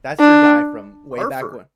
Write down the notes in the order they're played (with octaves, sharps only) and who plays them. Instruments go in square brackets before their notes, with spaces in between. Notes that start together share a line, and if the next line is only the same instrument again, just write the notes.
[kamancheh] D4